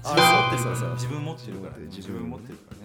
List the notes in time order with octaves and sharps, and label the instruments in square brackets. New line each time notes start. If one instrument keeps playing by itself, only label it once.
[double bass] B2 [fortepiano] B4 G5 D#6 [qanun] C6 D6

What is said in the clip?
自分持ってるからあそうそうそう。自分持ってるからね。自自分分持ってるからね。